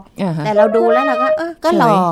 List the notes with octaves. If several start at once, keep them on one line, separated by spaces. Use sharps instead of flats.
D#5
C#5
E5
F4
D#5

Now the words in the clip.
อ่าฮะแต่เราดูแล้วเราก็เออก็เฉยหล่อ